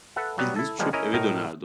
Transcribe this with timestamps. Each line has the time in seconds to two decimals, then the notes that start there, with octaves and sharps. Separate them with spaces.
0.16 A4 B4 E5 F#5
0.38 F#3 G3 B3
0.56 E4 A4
0.79 E3 F3 G3 G#3 A#3
0.93 C#4 E4 A#4 D#5
1.14 A2 D#4 A#4